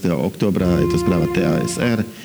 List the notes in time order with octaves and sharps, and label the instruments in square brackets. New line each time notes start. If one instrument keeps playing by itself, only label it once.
[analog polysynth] C#2 F#2 F3 [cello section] F4